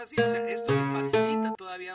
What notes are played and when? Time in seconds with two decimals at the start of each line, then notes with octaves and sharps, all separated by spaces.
0.18 A#3
0.69 C#3
1.13 A3